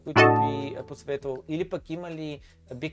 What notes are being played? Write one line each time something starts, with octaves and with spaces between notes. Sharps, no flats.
A2 D4 F#4 A4 D#5 A5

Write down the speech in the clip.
които би посъветвал или пък има ли, би